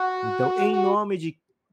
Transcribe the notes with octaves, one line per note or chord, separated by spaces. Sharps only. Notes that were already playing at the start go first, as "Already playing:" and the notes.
Already playing: F#4
F#4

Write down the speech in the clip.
Então, em nome de